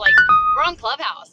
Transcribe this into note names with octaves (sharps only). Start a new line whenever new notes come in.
A6
F#6
D#6